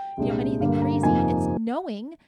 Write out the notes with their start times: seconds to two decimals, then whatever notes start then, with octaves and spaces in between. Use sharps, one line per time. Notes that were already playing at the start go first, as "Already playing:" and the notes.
Already playing: G5
0.17 C2 A#2 G#3 D4
0.60 G2 D3 G3 A#3 F5
0.82 A#5
1.03 F2 C3 F3 A#3 D#4 G#5